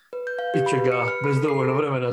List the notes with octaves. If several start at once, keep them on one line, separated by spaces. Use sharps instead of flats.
B4
G6
F5
G4
B5
B4
C#7
F6
B5
A4
C7
G#4